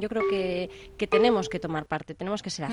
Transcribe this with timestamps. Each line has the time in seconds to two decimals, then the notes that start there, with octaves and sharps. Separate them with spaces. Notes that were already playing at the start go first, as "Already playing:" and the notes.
0.20 G4
1.12 A4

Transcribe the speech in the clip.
Yo creo que, que tenemos que tomar parte, tenemos que ser hmm.